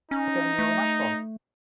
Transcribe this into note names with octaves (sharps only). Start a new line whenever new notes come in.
C#4 D#4
A3